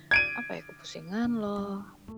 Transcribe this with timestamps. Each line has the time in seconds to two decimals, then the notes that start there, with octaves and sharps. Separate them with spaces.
0.11 G#6 D7 D#7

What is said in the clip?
apa ya kepusingan lo